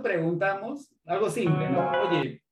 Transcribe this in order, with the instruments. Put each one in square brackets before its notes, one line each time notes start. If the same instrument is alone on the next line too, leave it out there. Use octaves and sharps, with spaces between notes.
[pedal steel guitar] F#3
[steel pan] C5 F5 G#5
[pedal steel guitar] B4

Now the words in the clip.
preguntamos algo simple, ¿no? Oye,